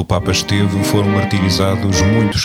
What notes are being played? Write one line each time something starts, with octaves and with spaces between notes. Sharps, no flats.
D2 D3 F3 G4
G#2 F3 G#3 C4 D#4
C3 D#3 G3 A#3 D#4
G#2 G3 A#3 D4 G4
G2 F3 C4 D#4
A#2 F3 A#3
D#2 D#3 G#3 D4 A#4